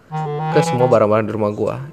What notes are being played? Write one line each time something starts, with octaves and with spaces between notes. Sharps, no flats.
D#3
D3
D#3
E3
E3
D#3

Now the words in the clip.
ke semua barang-barang di rumah gue